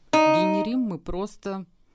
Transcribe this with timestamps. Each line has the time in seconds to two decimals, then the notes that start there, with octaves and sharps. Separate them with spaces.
0.13 D#4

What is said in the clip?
Генерим мы просто